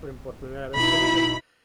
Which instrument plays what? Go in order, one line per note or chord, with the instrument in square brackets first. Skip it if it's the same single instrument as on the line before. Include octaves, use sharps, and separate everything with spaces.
[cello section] B2 D#4 E4 [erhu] B5